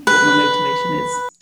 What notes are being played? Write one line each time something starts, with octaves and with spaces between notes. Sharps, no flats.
B4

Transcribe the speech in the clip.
what my motivation is